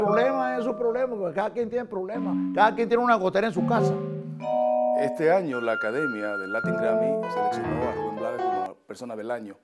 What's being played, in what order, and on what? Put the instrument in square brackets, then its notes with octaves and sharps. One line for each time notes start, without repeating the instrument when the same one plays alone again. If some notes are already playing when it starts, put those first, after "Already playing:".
[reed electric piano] F3 D#5 D6
[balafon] F#3 C#4
D#3 F#3 G#3 A#3 C5
D#3 G4 C5 F#5 C6
[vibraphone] B3 D5 D#5 F#5 A#5
[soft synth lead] F6
[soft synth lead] F3 [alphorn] A3
[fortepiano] B4
F#5
A#2
D#2
A4
G#5
C5
F#4
F#4